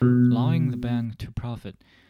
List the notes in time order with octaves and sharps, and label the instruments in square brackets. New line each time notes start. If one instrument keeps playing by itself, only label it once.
[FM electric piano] B2